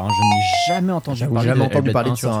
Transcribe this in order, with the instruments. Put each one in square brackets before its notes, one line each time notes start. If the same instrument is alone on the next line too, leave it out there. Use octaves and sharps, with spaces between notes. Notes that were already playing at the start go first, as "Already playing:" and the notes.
[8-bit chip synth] A#5
G#5
F#5
F5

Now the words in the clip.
hein. Je n'ai jamais entendu J'avoue, parler jamais de entendu Hellblade parler 1 de sur ça.